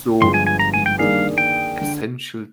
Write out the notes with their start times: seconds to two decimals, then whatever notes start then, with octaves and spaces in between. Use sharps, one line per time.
0.21 G1 G2 F3 G#3 C6
0.34 G#5
0.47 G#5
0.59 A#5
0.74 G#5
0.86 G5
0.98 D#3 A#3 D4 G#4 F5
1.38 G5
1.81 D3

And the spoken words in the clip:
so die die essential